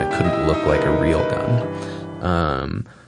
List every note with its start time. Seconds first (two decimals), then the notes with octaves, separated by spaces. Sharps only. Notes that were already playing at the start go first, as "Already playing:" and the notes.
Already playing: D#2 C#3 G3 G4 G5
0.11 E4 E5
0.24 D#5
0.33 E4 E5
0.53 D#4 D#5
0.68 A#4
0.75 D#2 C#3 G3 B4
1.18 B4
1.61 G1 G2 E3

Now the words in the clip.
It couldn't look like a real gun. Um,